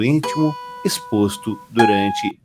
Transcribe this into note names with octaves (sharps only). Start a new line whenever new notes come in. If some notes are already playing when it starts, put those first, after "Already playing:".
B4
G#5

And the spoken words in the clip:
íntimo exposto durante